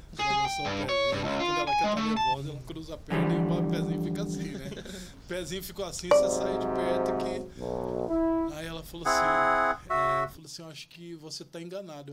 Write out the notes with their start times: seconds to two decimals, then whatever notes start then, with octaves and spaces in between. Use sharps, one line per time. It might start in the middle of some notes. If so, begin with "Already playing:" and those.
0.19 G#4
0.45 G5
0.65 G2
0.89 C#5
1.12 G2
1.24 C#2
1.40 F4
1.67 G#5
1.84 G#3
1.97 A3
2.17 A5
3.10 D3 E3 F3 G3
6.11 G#2 C3 F#3 D5
7.57 B1
8.09 E4
9.05 C4 E4 G#4 F#5
9.90 F#4 E5